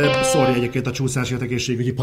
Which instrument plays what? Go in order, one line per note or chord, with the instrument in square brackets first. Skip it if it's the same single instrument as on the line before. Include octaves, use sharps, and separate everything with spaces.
[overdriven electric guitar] C4